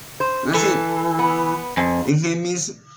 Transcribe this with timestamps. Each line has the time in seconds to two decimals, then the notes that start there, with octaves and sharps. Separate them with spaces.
0.20 C5
0.54 E3 A4
1.19 B3
1.77 F2 G#5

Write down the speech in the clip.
Así. Ah, en que mis...